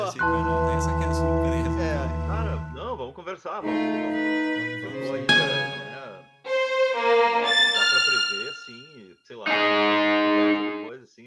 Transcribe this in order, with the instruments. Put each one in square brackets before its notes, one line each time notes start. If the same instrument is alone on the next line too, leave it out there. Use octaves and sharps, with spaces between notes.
[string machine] D#2 E5 [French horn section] E3 [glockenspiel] A5 C6 F#6
[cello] A3 F4 [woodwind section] D#4
[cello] B4
C#3 C5
[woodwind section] C#3 [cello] C#5 [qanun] G#5
[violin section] C5
A#3
A6
F6
[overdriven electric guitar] D#4 G#4